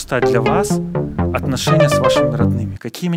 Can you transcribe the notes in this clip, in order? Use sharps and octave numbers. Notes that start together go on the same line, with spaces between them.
C3 G4
D2 G#4
F3
D2
F2
G1
D3 D#5
D5
G1 D5
C5
D3 D5
G2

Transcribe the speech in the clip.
стать для вас отношения с вашими родными. Какими